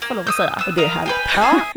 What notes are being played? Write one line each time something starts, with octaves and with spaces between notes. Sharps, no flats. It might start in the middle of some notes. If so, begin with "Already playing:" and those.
A#3
D#6 E6 G6
B3 E6
A#4 D#5 F5
B4 G5 G#5
G#4 E5 G#5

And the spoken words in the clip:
får lov att säga. Det är härligt. Ja,